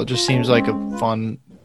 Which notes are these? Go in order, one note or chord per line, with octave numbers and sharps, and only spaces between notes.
F4 A#5
F2 C#3 A3 G#4 C#5 G#5
G#3 C4 C#4
F4 B4